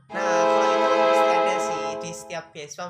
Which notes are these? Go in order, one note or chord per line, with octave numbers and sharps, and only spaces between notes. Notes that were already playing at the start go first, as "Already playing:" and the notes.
A3 E4 G#4 C5